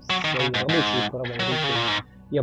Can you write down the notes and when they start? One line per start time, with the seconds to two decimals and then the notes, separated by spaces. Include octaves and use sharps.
0.10 F#3
0.24 D#3
0.40 C#3
0.54 G#2
0.69 G#2
1.40 F#3
1.52 D#3
1.64 C#3
1.75 A#2
1.88 G#2